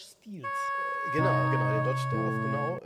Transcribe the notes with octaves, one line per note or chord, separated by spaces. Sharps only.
C#5
C3 D#4
A2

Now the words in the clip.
Steels. äh, genau, genau. Den Dodge Stealth, genau.